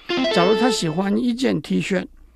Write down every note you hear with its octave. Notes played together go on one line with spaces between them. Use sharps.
F4
C4
E5
A4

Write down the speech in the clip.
假如他喜欢一件 T 恤，